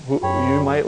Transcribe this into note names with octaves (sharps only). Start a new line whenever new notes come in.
F#2 G4 C#5 G5 B5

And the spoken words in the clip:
who, you might